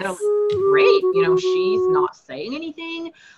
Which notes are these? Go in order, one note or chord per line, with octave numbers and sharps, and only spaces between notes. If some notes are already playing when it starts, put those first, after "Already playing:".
G#4
F#4
G4
F#4
G4
F#4
F#4